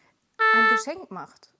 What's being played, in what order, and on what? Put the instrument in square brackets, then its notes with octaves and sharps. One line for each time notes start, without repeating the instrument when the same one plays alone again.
[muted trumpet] A4